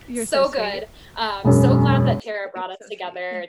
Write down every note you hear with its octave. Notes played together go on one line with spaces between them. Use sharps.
E1 F#2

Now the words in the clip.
You're so, so good. Um, so glad that Tara brought us so together.